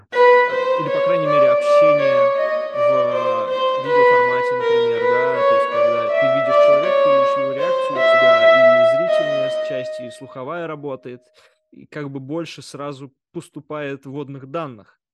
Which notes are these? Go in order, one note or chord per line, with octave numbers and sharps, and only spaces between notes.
B4
C5
C#5
D5
D5
C#5
D#5
D5
C5
C5
B4
A#4
B4
C#5
D5
E5
D5
C#5
C5
E5
D#5